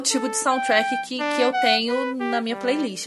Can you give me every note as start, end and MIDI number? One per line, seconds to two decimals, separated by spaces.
0.10 0.43 69
0.51 1.02 79
1.20 1.48 62
1.53 1.75 78
1.89 2.10 71
2.20 2.38 67
2.50 2.84 55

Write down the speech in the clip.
tipo de soundtrack que, que eu tenho na minha playlist,